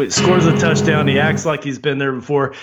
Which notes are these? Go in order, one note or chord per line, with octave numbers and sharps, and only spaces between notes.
G2 C#3 F#3 G#3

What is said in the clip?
he scores a touchdown, he acts like he's been there before.